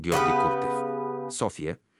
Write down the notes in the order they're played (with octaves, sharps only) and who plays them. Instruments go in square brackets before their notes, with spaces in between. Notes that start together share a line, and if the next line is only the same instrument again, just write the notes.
[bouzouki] C#3 B3 G4 B4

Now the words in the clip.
Георги Куртев. София,